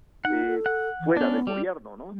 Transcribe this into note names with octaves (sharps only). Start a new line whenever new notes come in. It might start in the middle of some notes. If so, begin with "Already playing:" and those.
D#4 F#5
A4
F#5
E3
B3 C#4 D4
G3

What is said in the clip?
eh, fuera del gobierno, ¿no?